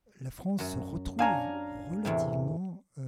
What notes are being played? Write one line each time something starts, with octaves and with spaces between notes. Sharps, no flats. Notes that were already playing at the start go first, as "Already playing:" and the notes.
F#2 F#4
D4 C#5 F5 G#5 A#5
E2 A2 C3